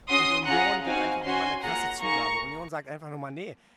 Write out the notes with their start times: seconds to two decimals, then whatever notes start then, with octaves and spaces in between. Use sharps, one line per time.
0.10 C#4 F#4 C6 D#6
0.47 C#4 F4 G#4 F#5 A#5
0.86 C4 D#4 F#4 F5 G#5
1.25 C#4 F#4 G#5 C6
1.63 A#3 F4 G#4 F#5 A#5
2.01 A#3 D#4 G#4 A#5 C#6